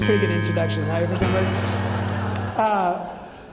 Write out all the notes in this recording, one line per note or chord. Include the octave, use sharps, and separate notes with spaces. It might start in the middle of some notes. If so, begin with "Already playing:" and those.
G#2
G2 A#2